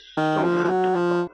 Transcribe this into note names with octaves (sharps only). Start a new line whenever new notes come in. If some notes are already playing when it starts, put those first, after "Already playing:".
D#3
F3
F3
F#3
F3